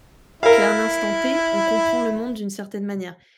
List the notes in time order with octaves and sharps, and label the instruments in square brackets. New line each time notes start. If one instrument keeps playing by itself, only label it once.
[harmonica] E4 [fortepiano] A#4 F5